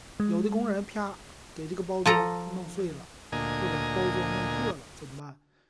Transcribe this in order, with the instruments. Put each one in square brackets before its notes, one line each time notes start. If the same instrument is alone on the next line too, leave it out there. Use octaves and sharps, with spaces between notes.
[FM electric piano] G#3
[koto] F3 A4 A#5
[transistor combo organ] D2 A#2 D#5 G#5 A#5